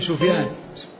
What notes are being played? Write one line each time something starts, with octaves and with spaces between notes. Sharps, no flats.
G#3 A4 C5